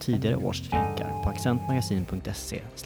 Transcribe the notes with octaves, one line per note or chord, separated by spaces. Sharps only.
F2 C3
E2 G2 D3 D#4 G#5